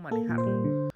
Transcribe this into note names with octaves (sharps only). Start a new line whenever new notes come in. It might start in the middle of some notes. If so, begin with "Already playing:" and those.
A#3 A4
A#2
C5
G3
D3